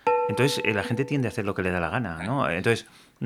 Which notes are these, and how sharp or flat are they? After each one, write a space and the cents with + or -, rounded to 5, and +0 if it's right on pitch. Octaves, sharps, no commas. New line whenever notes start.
B4 -25 A5 +0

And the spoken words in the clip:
entonces la gente tiende a hacer lo que le da la gana, ¿no? Entonces...